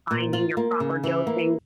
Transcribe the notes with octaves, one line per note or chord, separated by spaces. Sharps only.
A#2
F4
A#3
C#3
E3
A#3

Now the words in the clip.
finding your proper dosing